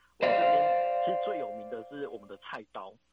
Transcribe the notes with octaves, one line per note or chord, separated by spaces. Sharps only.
C5 D5 F5